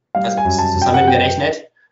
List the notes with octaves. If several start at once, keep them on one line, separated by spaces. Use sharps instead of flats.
G3 F5
G#5
F#2
A5
F#2
G5
F#5
F#2 G5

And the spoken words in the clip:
also zusammengerechnet